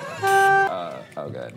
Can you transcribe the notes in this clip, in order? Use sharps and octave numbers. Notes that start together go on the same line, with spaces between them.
G4